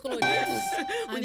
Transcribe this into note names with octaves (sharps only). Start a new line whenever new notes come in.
G5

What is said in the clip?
coloridos? Ai, mas